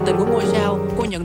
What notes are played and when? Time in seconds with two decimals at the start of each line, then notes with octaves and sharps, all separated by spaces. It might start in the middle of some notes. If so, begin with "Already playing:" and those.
Already playing: F#2 D#3 G3 F#4 G#4
0.09 G4 A4
0.27 G#4 A#4
0.44 F#2 D#3 G3 G#4 A#4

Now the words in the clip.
tình của ngôi sao, cô nhận